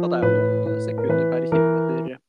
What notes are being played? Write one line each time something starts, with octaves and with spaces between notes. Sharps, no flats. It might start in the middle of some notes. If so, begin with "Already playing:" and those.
Already playing: F3
A2 B4
A2 B4
A#4
E3 B4
E3 A#4